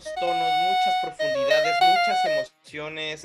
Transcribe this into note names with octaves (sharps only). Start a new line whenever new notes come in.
D#5
F#5
F#5
D#5
C#5
D#5
F5
F#5
F5
F#5
D#5